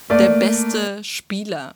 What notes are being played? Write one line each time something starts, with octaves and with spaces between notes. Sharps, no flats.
A3 A#3 D5